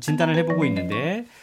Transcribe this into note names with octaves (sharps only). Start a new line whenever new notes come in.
B3
A#5
B4
F3
C#4
D#5
C#6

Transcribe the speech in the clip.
진단을 해보고 있는데